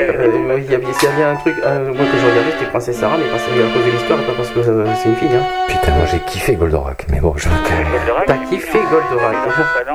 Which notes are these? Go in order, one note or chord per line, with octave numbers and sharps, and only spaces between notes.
E4
C#4 F#4
B5 A6
D4 E4 G5
A5
F#6
B4 D5
C#4 D4 G4 C#5 D5 E5
A3 F4 D5
F#4 F#5
D#4
D#4 D5
C4 E5
F4 F#4
C#5 G#5
C4 D#4
B4 E5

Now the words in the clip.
lesquels- Euh, il y avait, un truc, un- moi que je regardais, c'était Princesse Sarah, mais parce, à cause de l'histoire et pas parce que euh, c'est une fille. Hein. Putain, moi j'ai kiffé Goldorak, mais bon, je T'as kiffé mignon. Goldorak.